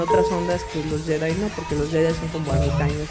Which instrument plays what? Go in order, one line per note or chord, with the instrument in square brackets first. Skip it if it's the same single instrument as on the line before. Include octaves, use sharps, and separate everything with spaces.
[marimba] A4 A#5
D#2 C3 D#3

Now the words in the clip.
otras ondas que los Jedi, no, porque los Jedi son como ermitaños